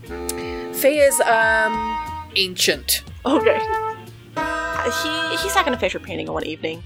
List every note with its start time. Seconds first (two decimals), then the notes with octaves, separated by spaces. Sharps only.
0.09 F2
1.09 D#4
3.33 A4
4.37 D#4 B4 E5 G6